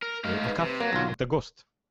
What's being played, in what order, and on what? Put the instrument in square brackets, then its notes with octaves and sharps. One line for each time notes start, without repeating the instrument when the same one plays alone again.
[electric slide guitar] A#4
[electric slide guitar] G#2 D#4 F5 [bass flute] A3
[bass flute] B4
[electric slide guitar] C3
[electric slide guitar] F#3 [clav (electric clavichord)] A#3
[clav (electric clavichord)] B1 F4 [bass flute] D3